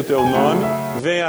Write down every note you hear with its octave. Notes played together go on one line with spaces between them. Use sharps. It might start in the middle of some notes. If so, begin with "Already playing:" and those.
G#5
G5
C#3 F#3 A3 F#5
E5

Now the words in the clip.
o teu nome, venha